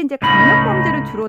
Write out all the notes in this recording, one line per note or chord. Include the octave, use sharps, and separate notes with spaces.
C#2 A2 C#4 D#4 B5